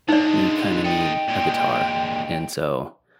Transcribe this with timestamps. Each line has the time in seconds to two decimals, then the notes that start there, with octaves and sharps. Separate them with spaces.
0.09 G#3 D4 D#4 D5
0.84 A4 D#5 G5
1.28 A#2 G#3